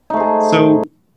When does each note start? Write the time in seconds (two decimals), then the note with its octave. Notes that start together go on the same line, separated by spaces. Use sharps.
0.10 D#4
0.13 A3
0.17 C5
0.20 G#4